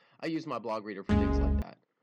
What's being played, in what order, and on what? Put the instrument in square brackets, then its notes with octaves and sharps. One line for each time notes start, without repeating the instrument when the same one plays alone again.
[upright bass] F#1 C#2 [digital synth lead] G#3